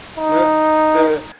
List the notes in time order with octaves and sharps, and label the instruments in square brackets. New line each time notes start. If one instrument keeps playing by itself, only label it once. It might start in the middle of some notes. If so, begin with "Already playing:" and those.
[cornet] D#4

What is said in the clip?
Né? É,